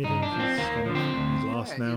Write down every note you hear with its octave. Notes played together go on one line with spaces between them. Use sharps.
G2 D#4
D4
F3
C4
D#2 A#3
D3 F3
C4
D2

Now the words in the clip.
You think he's kind of he's lost now?